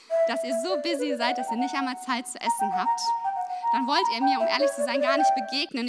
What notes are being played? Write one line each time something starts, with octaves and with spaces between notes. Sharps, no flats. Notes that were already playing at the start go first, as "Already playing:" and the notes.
E5
E5
D5
C#5
B4
D5
E5
F#5
G5
A#5
F#5
A#5
G5
F#5
A#5
A#5
G5
F#5
F#5
A#5
B5
A#5
G5
E5
C#5
D5
C#5
D5
E5
G5